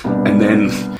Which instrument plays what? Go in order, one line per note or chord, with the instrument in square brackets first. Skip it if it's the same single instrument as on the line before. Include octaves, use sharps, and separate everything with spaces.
[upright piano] C2 B2 G3 B3 D4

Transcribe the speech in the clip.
And then